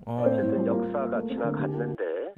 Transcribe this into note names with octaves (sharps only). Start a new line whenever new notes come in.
D5
C4 C5
A2
G3
A#3 F4 A#4
A#3
A#3
A3 A#3 A#4
C4
A#3 A#4
D3
D3 G4
A#3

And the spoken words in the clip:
어. 쨌든 역사가 지나갔는데